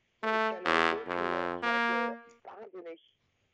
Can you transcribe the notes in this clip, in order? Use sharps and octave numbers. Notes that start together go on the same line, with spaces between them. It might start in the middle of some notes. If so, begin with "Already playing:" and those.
A3
E2
F2
A#3